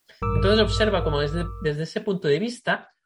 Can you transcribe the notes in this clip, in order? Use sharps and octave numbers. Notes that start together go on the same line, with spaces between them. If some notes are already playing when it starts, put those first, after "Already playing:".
A1 G2 A#4 D6 E6